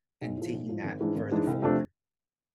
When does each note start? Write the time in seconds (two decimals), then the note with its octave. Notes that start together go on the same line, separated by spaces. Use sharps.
0.21 B1
0.37 A2 F3
0.53 B1
0.69 A2 F3
0.84 G#1
1.00 G#2 E3 G#3 D4
1.16 G#1
1.31 G#2 E3 G#3 D4
1.47 C2
1.62 C3 F3 A3 D4